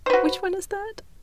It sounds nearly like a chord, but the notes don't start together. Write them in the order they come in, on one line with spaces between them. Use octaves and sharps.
C5 B4 F#4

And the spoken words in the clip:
Which one is that?